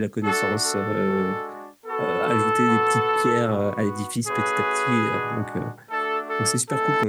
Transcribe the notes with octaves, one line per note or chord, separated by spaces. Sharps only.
A3 D4 F#4 A4
A4
G#3 D4 F#4
B3 F#4 A4
B3 F#4
B3 F#4
A3 C#4 F#4 G#4 B4
G#3 D4 F#4
A3 D4 F#4 A4
A4
G#3 B3 E4 A4